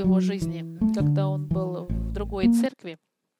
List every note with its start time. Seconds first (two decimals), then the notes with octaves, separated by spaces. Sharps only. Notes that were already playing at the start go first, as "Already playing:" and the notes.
0.04 F#3
0.42 E3
0.81 A3
1.00 D3
1.51 E3
1.89 A1
2.43 A#3